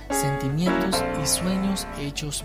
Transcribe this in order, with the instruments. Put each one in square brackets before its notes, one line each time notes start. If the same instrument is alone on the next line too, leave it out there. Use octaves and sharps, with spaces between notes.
[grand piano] C#4 G#4
F#3 A#3 C#4 E4
A#1 C4 A4 F5